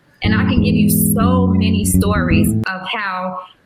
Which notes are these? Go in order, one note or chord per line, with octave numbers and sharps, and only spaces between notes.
F#2 A2
E2 G#2
F#2
F#2
F#2
F#2
E2
E2 G#2
A2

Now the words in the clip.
And I can give you so many stories of how